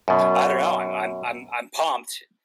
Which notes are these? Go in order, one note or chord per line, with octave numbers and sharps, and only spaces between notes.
F#2 B2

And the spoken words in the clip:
I don't know. I'm I'm I'm, I'm pumped.